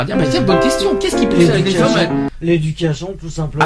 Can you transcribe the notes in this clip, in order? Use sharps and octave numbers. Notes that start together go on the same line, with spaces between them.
C4
E4 G4 C5
G3
A#3 C#4 F4
C3
E3 A3
C#3